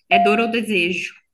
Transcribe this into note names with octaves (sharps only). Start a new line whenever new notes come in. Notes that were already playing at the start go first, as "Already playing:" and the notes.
F5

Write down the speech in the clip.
É dor ou desejo.